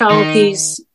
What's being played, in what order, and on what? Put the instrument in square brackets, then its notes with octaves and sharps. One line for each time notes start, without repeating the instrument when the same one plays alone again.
[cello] D#3 [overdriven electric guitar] D#4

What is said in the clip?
all of these